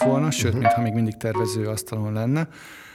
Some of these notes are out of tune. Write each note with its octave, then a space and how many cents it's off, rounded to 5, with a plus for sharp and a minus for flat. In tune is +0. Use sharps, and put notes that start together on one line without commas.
B3 +5 D#5 +0
D5 +0 F5 -5
F#4 +0 A#5 +0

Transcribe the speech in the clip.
volna, sőt, uh-huh. mintha még mindig tervező asztalon lenne.